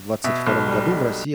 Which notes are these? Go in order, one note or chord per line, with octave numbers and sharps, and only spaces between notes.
B2 E5
B1
G3
B1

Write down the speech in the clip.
2022 году в России